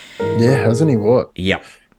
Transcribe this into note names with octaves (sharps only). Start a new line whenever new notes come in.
G#2 E3 G#3 A#4
G#4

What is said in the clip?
yeah, hasn't he? What Yep.